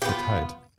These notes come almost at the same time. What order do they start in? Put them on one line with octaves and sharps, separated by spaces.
G4 B3 F4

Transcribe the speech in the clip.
verteilt.